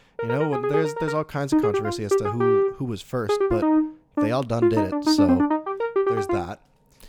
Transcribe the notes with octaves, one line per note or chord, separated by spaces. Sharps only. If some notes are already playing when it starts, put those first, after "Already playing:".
A#4
A#4
A#4
G#4
G#4
G#4
A#4
A#4
A#4
D#4
G#4
G4
F4
G4
G#4
G4
G#4
G4
F4
D#4
D4
F4
D#4
D4
D#4
D4
C4
D4
D#4
G4
A#4
G4
G4
G4
F4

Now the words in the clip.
You know, there's there's all kinds of controversy as to who who was first, but they all done did it. So there's that.